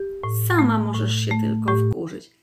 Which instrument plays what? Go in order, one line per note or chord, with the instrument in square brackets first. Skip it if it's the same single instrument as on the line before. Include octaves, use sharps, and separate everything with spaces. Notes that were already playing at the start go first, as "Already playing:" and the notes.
Already playing: [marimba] G4
A2
A3
A2
A3
A2 G4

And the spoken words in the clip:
sama możesz się tylko wkurzyć?